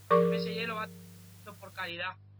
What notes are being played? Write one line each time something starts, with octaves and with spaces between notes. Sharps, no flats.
F3 G#4 A#4 D5 C#6 D6